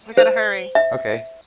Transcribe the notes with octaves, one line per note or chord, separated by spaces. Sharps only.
C5
E5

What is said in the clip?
We gotta hurry. Okay.